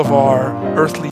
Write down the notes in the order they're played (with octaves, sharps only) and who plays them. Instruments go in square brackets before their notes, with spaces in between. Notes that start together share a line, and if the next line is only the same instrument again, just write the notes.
[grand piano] G2 [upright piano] A#2
[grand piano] G3 D#4 A#4
G2
G3 C4 F4 D#5
F3